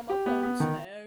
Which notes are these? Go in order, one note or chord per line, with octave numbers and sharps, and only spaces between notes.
G4
B3
B3
D#3